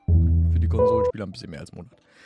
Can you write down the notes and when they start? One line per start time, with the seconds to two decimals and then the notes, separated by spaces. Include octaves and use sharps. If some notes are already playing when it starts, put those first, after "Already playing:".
0.08 E2
0.79 B4